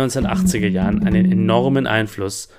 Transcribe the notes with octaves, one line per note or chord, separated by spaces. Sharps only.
G3
F#3
F3
F#3
A3
G#3
G3
F#3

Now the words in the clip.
1980er Jahren einen enormen Einfluss